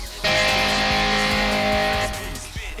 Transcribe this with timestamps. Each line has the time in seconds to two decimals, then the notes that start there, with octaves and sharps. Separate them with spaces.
0.24 G#3 C4